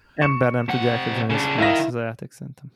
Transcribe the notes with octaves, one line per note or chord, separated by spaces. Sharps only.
C#6 C#7 E7
C3 F#5
C#3 D4
D#3 E4 F5 A#6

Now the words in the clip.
Ember nem tudja elképzelni, hogy ez mi lesz ez a játék szerintem.